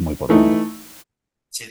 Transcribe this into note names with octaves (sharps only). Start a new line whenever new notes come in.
E3 A3 D#4